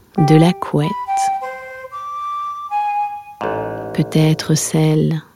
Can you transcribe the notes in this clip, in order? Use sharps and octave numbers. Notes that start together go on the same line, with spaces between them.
G4
B5
G5
C5
D6
G#5
A1 G#2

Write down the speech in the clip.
de la couette, peut-être celle